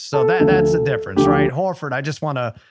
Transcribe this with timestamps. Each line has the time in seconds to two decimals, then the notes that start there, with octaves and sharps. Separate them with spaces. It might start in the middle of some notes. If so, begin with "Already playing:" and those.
0.14 A4
0.39 D2 D3 F3 A4
1.16 D2 D3 F3 G4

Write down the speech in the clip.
So that that's the difference, right? Horford, I just want to,